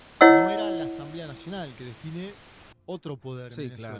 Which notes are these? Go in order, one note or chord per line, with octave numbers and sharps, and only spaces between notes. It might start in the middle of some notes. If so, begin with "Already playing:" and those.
E4 C#5 D#5 F#5 E6